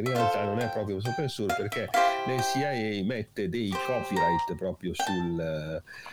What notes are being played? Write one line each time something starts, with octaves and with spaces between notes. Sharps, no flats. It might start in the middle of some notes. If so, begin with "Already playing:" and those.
E5
F4 A4 C5 F5
G5
G5
F5
E5
E4 G4 C5 F5
G5
G4 C5
A#5
G5
A5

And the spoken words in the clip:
realtà non è proprio open source perché l'NCIA mette dei copyright proprio sul,